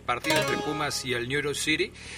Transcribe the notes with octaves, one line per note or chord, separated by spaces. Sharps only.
C#5
D#4
G#3
C#4
G#4